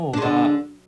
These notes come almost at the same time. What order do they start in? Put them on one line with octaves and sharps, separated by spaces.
D4 G#3 D3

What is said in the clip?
が